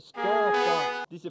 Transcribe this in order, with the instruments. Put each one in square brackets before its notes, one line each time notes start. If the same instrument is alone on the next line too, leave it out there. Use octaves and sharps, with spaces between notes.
[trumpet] A#3 [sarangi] G#4
[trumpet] B3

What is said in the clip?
skape disse